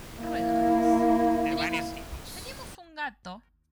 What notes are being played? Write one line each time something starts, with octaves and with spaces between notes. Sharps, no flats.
A#3 E4